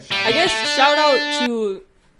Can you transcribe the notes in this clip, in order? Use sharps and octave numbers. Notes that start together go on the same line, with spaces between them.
G3
A3
A3
D4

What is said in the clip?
Shout I guess shout out to